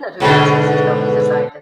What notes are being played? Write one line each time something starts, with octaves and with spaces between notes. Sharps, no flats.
G#2 B2 D3